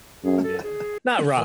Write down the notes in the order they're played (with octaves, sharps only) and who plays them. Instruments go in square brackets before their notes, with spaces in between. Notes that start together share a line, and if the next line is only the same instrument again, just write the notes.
[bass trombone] F#2 [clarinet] G#4
[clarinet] A4
G#4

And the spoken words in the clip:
Yeah, not Ron.